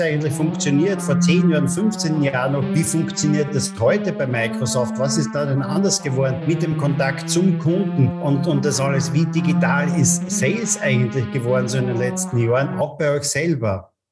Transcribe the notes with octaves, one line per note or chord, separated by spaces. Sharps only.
D3
D#3
E3
F3
F#3
F3
F#3
F3
F#3
G3
G#3
A3
G3
F3
E3
D#3
E3
F3
G3
G3
F#3
F3
E3
F3
F#3
G#3
G3
G3
G#3
G3
G#3
G3
F#3
F3
F#3